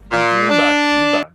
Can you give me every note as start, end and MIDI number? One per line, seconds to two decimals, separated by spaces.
0.12 0.47 46
0.49 1.19 62